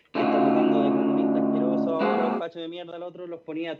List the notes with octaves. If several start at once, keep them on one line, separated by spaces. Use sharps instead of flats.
D3 A3 C#4 D#4 F4 F#4
G#3 A#3 C4 F#4 G#4 F#5